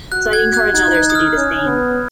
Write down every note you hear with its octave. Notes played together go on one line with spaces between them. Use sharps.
F#4 F#6
G#6
F#6
D#4 G#6
F#6
D#6
F6
C#4
B3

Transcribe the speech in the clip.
So, I encourage others to do the same.